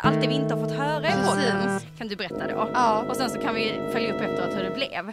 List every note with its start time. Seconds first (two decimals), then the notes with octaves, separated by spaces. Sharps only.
0.04 D#3 A3
1.08 A#2 G3 F5
2.30 G#1 D2 A#4 E5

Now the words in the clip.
Allt det vi inte har fått höra i Precis. podden kan du berätta då. Ja. Och sen så kan vi följa upp efteråt hur det blev.